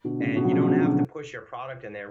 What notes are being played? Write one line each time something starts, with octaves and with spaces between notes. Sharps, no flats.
B2 D3
A2 C#3
B2 D3
F#3
C#3 F3
B2 D3
B2 D3